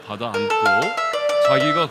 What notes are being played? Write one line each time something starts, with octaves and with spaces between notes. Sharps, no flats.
A#4
A4
F5
F5
E5
D5
D5
E5
E5